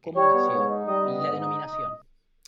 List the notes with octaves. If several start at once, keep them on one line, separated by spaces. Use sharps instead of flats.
G3 C#5
B3
G#2
D#4
G3 D#5
B3
G#2
D#4